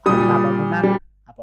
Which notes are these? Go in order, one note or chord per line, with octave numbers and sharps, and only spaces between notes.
A#2 G3 D#6
G3